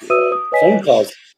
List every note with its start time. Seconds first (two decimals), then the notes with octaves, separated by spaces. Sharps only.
0.10 F#4 B4 E5 D#6 E6 D#7
0.32 D#6
0.52 B4 C#5 D#5 G#5 B6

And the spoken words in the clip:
uh, phone calls